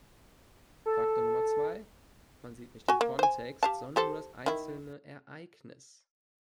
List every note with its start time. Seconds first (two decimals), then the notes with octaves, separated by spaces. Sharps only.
0.86 A4
2.88 F#4 G#5
3.01 A#3
3.19 C5 G#5
3.63 G4 F5 A5
3.96 G4 A4 C5
4.46 D#3 E4